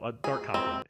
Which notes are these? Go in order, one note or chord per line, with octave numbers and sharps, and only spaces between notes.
G#4
C4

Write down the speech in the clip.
A Dark Confidant.